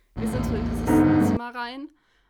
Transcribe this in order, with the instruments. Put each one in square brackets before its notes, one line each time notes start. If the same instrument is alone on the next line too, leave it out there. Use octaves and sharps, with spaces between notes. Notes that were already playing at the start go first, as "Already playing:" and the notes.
[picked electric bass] G#1 A2
A1 D#2
[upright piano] G1 G#2 B3
[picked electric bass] G2
G3 A3 C#4